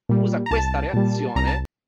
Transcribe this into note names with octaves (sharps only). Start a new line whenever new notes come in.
A#2 G3
A#5
C2 A5
A#2 G3
C2 A#5
A5